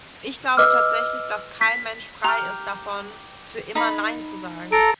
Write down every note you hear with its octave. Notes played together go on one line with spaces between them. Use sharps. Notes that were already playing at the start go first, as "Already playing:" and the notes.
B4 D#5 D6 E6 F6
B6
G4 A#5 F6
D#4 B5
A4 A#5 D7